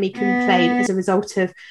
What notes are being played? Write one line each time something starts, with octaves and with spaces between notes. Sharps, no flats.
B3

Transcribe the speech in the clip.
Mee couldn't play as a result of